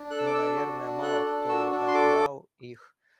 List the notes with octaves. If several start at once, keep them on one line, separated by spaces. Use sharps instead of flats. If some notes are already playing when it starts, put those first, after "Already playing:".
Already playing: D4
A4 F#6
E6
D6
D4 E6
F#4
D4
A4 F#6
D4
F#4 E6
D4
C6
A4 D6